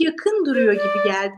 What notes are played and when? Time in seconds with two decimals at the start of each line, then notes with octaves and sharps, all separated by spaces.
0.54 C5
0.75 D5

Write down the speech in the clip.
yakın duruyor gibi geldi